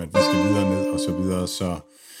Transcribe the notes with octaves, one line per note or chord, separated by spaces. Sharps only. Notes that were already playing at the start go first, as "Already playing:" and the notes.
D4 C5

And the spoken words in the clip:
at vi skal videre ned og så videre, så